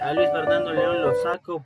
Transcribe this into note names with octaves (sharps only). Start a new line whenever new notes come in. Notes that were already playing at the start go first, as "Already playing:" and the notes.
Already playing: F#5
D5
D5
C5
B4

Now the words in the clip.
a Luis Fernando León lo saco